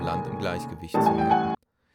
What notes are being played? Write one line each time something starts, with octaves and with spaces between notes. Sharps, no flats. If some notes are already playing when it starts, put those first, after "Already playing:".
Already playing: F1 D#2 C#3 G#5
A1 A2 E3 G3 A5
G#5
G5
F#5 G#5